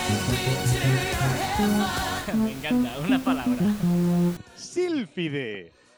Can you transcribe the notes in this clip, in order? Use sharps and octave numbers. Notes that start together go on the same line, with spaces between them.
G#2
B2
C3
B2
C3
C3
G#3
A3
B3
C4
C4
B3
F3
G#3
F3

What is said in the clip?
Me encanta, una palabra. ¡Sílfide!